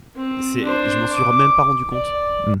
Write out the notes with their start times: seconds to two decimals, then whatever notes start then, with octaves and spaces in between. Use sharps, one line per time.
0.16 C4
0.62 D4 C5
1.13 D6
1.92 D5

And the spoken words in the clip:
je m'en suis même pas rendu compte. Mm.